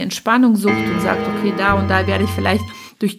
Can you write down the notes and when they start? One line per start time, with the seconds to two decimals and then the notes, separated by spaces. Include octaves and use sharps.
0.67 E2 A2 G#3 A#4 C7 C#7
1.69 F#2 C6